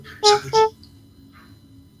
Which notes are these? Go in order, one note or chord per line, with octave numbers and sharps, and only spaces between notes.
G#4
A4